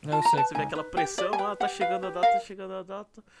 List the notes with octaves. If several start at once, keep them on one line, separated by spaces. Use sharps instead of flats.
F4 A5
A#5
B4 A5
D#4 G#5
B4
G4 G5
G4 D5
G#5
B4 G5
G4 F#5
B4 F5
G4
A#4 F5